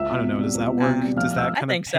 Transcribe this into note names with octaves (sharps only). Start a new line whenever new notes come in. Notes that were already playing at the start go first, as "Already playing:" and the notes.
Already playing: C#2 E5 E6
B2
C4
G3
C#2
B2
C4
G3
F1 F5 F6
E6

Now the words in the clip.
I don't know. Does that work? Uh, Does that I kind think of so.